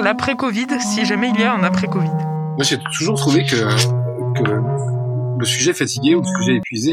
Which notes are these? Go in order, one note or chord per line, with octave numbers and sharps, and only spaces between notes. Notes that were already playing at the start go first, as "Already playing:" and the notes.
Already playing: B3
B3
G#3
B3
B3
G#3
F#3
D#3
C#3
B2
B2
C#3
B2
C#3
B2
C#3
F#3
F#3
F#3